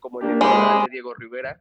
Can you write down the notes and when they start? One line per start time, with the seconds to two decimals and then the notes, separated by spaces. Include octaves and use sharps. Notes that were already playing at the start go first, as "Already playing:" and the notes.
0.21 A#3 D4 G4
0.41 G#3 C5 B5 D6